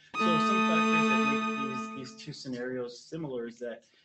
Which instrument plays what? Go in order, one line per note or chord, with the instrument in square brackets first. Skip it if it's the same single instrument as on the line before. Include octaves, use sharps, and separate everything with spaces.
[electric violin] A3 D#6